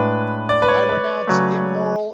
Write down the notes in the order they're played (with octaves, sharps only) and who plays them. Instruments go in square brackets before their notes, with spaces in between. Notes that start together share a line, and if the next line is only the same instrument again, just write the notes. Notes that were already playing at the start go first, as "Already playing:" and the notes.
Already playing: [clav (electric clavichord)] A2 G#3 D4 [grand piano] B4
[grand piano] D5
B4
C#5
B4
[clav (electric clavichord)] C#3 F#3 A3